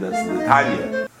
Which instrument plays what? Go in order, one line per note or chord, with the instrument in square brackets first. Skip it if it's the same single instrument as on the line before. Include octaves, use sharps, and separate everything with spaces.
[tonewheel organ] A3 [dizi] F5
[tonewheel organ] D#4
[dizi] D#5
[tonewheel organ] A#2
[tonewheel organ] C4 [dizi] C#5
[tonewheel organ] A3
[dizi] C5